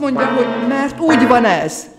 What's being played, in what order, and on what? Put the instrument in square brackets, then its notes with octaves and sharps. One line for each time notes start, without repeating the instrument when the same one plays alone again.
[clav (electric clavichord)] C#3 A3 [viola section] A#3 C4 E4
[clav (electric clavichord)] A2 C3 A#3 [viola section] D#4 B4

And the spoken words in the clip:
mondja, hogy mert úgy van ez.